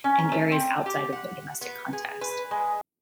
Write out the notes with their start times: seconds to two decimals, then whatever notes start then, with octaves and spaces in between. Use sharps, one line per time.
0.04 C#4
0.18 A#5
0.32 A3
0.52 C4
0.86 G4
1.12 F#5
1.61 B3
1.93 G#4
2.21 B4
2.51 G#3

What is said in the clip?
in areas outside of their domestic context